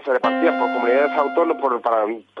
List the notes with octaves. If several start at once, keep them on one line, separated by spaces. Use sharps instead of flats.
C4 F5